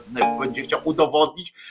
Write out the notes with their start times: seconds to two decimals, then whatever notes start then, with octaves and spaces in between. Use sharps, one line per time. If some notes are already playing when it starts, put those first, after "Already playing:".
0.21 D3 A#3 G#5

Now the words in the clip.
e, będzie chciał udowodnić,